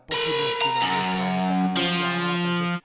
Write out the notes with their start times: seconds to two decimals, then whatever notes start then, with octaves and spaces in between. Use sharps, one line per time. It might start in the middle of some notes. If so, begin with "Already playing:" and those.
0.12 A#4 B5
0.62 A#5
0.82 F#2
1.77 F3